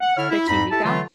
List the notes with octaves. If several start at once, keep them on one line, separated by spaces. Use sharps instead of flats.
F#5
D3 E4 C#5 F6
E4
F2 G#2 D#4 B5
E4 G4 A4 A5
D3 E3 F#3 A3 F4